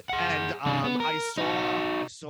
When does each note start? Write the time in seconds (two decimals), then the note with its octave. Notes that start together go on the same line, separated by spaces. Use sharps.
0.09 G#4 F#5
0.67 C3 D4
0.84 B3
1.00 A#4
1.38 D#4 F#4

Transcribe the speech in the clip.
weird. And um, I saw I saw.